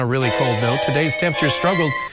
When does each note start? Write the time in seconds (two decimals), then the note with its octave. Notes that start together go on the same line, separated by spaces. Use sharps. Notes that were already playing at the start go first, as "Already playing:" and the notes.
0.22 E4 A4 B4 C5 D#5 F#5
0.62 B4 D5 D#5 G5 G#5
1.02 D#5 C#7
1.32 F4 C5 D5 G#5 C#6
1.67 C6 B6 C7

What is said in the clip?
a really cold note. Today's temperature struggled